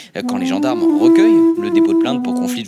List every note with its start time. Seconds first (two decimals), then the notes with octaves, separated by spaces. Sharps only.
0.22 B3
0.39 C4
0.55 D4
0.72 F4
0.81 E4
0.90 D4
0.99 E4
1.56 F4
1.72 E4
1.89 E4
2.05 B3
2.22 B3